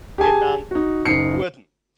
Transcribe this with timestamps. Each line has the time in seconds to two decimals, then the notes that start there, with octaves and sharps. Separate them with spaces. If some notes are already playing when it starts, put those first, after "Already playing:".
0.18 G4 G#4 G#5 A5
0.71 D#4 F#4
1.05 F#1 D#4 C7 C#7